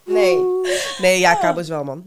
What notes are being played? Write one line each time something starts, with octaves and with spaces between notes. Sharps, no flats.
F#4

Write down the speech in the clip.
Nee. Nee, ja, Cabo is wel, man.